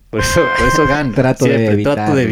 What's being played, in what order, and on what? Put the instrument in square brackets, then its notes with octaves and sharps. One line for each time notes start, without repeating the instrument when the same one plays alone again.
[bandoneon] C5 C6